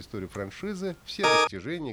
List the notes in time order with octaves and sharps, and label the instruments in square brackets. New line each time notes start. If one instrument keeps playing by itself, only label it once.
[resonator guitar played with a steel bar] D#4 A4 A#4 [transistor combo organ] G#5 D6 D#6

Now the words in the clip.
истории франшизы все достижения,